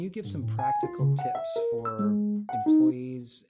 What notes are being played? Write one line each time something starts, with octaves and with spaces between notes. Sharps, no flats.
G2
A2
G#5
F4
C#3
F#5
E5
A#4
E6
G#3
F#5
D#4